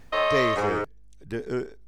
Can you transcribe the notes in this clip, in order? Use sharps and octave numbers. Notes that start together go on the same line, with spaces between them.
A4 C5 C#5 D#5
G#2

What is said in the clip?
tegen de uh,